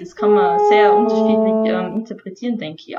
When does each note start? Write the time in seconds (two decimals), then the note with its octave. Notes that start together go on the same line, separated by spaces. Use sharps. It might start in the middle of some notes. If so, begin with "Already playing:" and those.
0.20 G#4
1.02 A3